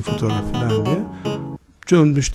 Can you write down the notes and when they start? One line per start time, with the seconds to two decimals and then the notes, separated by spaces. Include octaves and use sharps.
0.07 D#2 G#3
0.30 D#3 G#3 B3
0.54 D#2 B3
0.70 A3
0.77 D#3 G#3
0.86 F#3
1.01 F#2
1.24 C#3 E3 G#3 A3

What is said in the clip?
fotoğraf falan diye. Dönmüş